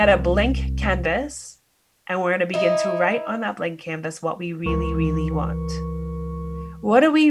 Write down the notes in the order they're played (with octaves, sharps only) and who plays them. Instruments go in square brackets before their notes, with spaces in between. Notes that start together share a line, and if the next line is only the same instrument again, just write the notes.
[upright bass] C2
[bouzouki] D#4 E4
[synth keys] C#2 E3 A#4 C#6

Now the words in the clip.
at a blank canvas and we're going to begin to write on that blank canvas what we really, really want. What do we